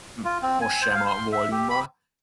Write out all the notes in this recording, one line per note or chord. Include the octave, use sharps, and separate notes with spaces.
F4
C4
G#5
C5
F5
C6
E5
G4
B5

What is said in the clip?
most sem a volume